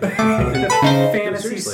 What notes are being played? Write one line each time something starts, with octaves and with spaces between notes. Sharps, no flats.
A3 D6
C#2 B2
F#5
A4 B4 B5
C#3 D#4 C5